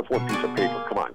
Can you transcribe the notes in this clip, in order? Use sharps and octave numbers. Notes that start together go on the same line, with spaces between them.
B2 C#6
F#4 G#4 D5 G#5
A#3 F5 G#5 C6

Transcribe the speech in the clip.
it's one piece of paper. Come on,